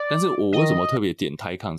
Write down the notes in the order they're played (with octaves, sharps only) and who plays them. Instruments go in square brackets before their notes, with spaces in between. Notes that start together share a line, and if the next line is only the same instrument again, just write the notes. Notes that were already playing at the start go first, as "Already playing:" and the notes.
Already playing: [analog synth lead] D5
[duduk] D#3 [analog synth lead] D#5